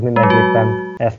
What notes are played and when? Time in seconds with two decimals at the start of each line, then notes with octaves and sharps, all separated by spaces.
0.16 G#3
0.23 F#3
0.30 F#4